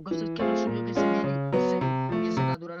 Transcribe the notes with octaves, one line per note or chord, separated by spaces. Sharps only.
E3
A3 C4 F4 G#4
A#2
F3 G#3 C#4 F4
C#3
F#3 B3
C3
F3 A3
C3